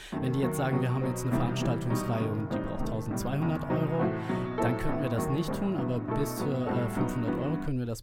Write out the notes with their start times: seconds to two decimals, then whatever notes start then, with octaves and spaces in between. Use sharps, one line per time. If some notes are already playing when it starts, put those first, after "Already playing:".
0.12 F#2 D#3 A3
0.43 D#2 D#3 F#3
0.72 B2 F#3 B3
1.01 B2 F#3 C4
1.31 C2 C3 E3 G3 D#4
1.60 C3 E3 G3
1.90 B2 G3 D#4
2.20 F#1 F#2 D#3
2.50 A1 A2 G3 C4 D#4
2.80 C3 D#3 A3
3.10 B1 A2 G3
3.39 F#1 E2 D#3
3.70 C2 C3 F#3 C4 D#4
3.99 A2 E3 A3 C4 F#4
4.29 B1 B2 F#3
4.58 A2 F#3 C4 E4 A4
4.88 A1 A2 E3 B3 E4
5.18 D#2 D#3 F#3
5.48 A1 A2 G3 C4
5.77 A1 G2 F#3 B3 E4
6.08 B1 B2 A3 E4 A4
6.37 A2 F#3 B3
6.66 A2 G3 C4 F#4 A4
6.96 G2 F#3 B3 D#4
7.27 G2 E3 B3 F#4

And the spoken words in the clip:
wenn die jetzt sagen, wir haben jetzt eine Veranstaltungsreihe und die braucht 1200 Euro, ja. dann könnten wir das nicht tun, aber bis zu äh, 500 Euro können wir das